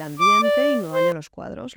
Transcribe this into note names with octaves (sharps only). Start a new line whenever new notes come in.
D6
D5
C5